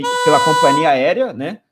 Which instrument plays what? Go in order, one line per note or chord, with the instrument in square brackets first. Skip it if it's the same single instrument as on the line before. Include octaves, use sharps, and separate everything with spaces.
[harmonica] B4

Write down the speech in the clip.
pela companhia aérea, né?